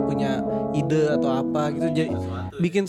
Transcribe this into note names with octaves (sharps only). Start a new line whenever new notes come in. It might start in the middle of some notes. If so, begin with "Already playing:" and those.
Already playing: C#2 C#3 A3 C#4
C#2
C#3 A3 C#4
E3
B3 E4
E3
B3 E4
F#2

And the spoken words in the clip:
punya ide atau apa gitu jadi bikin